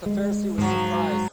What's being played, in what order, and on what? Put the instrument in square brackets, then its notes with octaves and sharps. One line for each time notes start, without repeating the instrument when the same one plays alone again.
[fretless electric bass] G#3
[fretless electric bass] G#2 [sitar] F3 F#3